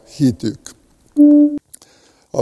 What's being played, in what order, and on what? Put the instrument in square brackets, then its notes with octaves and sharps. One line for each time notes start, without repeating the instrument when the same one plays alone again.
[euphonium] D4